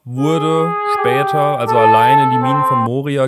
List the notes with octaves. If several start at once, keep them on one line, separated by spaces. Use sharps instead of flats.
G#4
G4
A4
C4